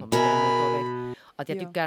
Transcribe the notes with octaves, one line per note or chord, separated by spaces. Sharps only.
B2 G#4 A#4 E5 B5